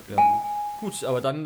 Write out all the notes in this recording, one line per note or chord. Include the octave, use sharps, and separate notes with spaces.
G#5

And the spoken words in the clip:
genau. Gut, aber dann